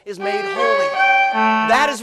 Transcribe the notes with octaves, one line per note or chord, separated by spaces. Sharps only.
G4
C#5
G5
A3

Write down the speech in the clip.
is made holy. That is